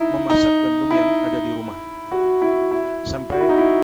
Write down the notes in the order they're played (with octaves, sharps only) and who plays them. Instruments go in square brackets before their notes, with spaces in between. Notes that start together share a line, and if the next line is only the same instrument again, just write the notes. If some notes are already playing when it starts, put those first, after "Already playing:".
Already playing: [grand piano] D#4 E4
D#4
E4
F#4
E4
E4
F#4
E4
D#4
E4